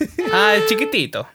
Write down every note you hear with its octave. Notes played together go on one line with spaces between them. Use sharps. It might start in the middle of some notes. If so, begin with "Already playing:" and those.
A4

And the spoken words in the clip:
Ah, el chiquitito.